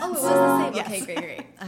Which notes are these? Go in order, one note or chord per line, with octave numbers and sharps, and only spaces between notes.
C#3 F#3 A#3 C#4 F4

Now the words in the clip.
Oh, it was the same. Yes. Okay, great, great.